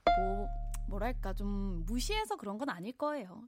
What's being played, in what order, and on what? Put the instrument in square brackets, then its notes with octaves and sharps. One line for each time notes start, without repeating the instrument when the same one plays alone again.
[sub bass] D1 [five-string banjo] F5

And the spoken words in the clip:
뭐 뭐랄까 좀 무시해서 그런 건 아닐 거예요.